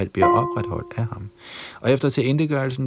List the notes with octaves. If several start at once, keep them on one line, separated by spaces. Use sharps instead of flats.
F4 F5 C6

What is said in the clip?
alt bliver opretholdt af ham. Og efter tilindegørelsen